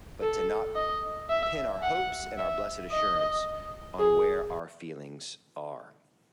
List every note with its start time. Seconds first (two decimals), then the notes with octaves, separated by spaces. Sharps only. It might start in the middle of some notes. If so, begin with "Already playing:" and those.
0.22 A4
0.75 D#5
1.30 E5
1.83 F#5
2.38 E5
2.92 D#5
3.99 G#4